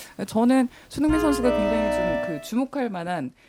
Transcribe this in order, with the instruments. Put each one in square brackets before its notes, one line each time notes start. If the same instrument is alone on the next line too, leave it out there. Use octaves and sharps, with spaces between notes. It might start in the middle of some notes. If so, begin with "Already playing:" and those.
[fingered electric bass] A#1 [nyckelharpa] F4 G#4
[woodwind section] B3 D#4 D5 [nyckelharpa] E5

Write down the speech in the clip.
저는 손흥민 선수가 굉장히 좀 그 주목할 만한